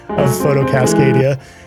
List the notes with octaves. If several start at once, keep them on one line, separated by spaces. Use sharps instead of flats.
G#3
F#3 A3
G#3 C4
G#3 C4
A3
E3 G#3